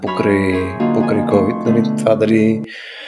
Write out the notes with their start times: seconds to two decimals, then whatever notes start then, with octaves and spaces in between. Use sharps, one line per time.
0.06 F#2 C#5 B5 F6
0.51 E4 G#4 C5 C#5
0.80 D3 A#3 D#4 F4 F#4
1.00 F2 G#5
1.30 A3 C6 C#6
1.65 B2 D3 A3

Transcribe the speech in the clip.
покрай, покрай COVID, нали, това дали